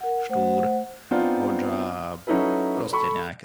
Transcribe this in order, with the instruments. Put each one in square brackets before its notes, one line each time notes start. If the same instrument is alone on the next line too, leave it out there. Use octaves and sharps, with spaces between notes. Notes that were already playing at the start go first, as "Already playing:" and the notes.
[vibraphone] A#4 F#5
A3 C5 F#5
[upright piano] B3 C4 D4 D#4 F4
F#3 C#4 D#4 E4 A4 B4
A4 B5 C#6